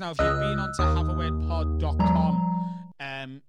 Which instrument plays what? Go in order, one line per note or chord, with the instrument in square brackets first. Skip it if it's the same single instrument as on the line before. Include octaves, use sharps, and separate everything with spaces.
[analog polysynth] C#2 D#5 [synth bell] E6 F#6
[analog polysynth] D#2 [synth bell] D#6
[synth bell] F3 G3 A#5